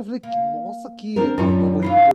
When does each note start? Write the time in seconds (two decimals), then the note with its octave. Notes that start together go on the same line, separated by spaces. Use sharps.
0.23 A#3
1.16 C4 D4 A#4
1.38 F#2 A2 G3 C#4 F4
1.83 D#3 E3 D#4 F4